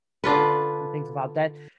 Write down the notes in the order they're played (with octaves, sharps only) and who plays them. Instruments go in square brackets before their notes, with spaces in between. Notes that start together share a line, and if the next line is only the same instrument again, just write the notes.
[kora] D3 D4 F4 B4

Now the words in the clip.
and things about that.